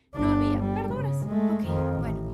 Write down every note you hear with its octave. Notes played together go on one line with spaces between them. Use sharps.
G1 D4
G3
C#3
G#3 A3
F2 D#3
A1